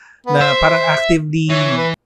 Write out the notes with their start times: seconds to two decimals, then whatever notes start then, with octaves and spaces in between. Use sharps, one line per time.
0.27 B3
0.41 C5 E5
1.50 E3 C#5
1.77 B4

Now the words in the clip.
na parang actively